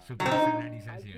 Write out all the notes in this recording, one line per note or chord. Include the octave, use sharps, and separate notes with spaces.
F#3
C4
D#4